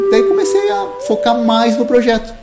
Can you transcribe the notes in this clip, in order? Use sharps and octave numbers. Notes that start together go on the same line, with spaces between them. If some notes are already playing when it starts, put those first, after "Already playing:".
Already playing: G4
B4
D5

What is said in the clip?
daí comecei a focar mais no projeto.